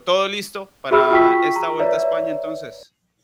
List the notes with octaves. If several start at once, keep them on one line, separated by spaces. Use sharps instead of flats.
F#4 G#4 E5 B5 E6 F6
F4 F#4 G5 C#6 B6
A#5
B4 C#5 D5 E5